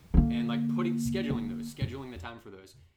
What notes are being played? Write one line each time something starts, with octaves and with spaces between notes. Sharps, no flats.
D3 A#3